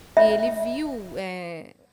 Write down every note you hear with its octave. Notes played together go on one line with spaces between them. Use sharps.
E5